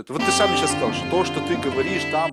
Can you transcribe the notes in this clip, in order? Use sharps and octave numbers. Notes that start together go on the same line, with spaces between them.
F2 G4
G3
D3
G1 F4
F2
G3
D3
G1
F2
G3 E4
D3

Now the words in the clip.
это. Вот ты сам мне сейчас сказал, что то, что ты говоришь там